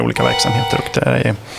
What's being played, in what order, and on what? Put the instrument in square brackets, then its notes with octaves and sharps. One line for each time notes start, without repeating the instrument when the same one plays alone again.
[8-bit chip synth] A#4 G5 A#5 [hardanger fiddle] B4 F#5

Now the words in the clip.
olika verksamheter. Och det är...